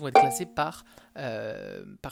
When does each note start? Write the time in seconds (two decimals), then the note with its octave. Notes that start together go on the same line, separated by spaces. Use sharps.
0.15 A#3 G5